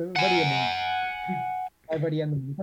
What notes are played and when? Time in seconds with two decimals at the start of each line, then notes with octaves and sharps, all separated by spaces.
0.16 F#5 G#5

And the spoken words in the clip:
varia muito. Vai variando muito.